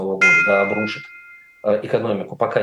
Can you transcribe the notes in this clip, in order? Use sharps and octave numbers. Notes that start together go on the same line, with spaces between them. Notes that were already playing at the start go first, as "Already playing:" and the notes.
F6 C7 D#7